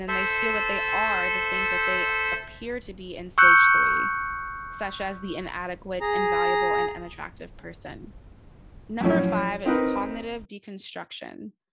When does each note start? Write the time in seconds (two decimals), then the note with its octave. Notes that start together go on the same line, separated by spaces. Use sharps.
0.08 A4 C5 E5
3.38 C#6 E6 F#6 G6 C#7
6.01 G#4 A#5
9.01 F#2 A2 F3 C#4
9.66 C4 D#4 A#4 B4